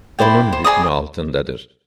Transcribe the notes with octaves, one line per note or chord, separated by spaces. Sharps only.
E4 C5 D5 G5
C5
G#4 A#4 D5 D#6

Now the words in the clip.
Onun hükmü altındadır.